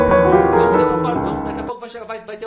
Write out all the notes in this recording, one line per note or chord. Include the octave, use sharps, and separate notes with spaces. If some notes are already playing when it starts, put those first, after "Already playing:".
Already playing: D#2 E3 B4 C#5
B4 C#5
F#4
E3 F4 G4
G#4 A#4
A#4
D#3 A4 B4
C#2